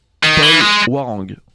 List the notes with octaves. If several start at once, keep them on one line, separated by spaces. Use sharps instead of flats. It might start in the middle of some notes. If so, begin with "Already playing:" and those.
D#3
E3
G#3